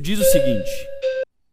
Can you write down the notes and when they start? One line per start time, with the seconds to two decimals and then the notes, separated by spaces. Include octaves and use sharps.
0.20 C5
0.31 C#5
1.03 C5